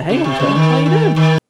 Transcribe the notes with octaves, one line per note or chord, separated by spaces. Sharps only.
C#3
C3
C#3
D#3
D#3
D#3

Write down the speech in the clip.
Hey, Hunter, how you doing?